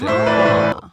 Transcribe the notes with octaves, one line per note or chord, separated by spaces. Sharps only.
A2 C5 E5
E3 B4 D5
A2 B4